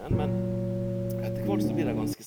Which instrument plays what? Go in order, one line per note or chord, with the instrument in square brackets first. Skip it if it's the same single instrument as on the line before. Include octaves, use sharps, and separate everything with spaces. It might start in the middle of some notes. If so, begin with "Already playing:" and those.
[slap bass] A#2 F#3
[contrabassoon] G#2
D2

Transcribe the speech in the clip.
igjen. Men etter hvert så blir de ganske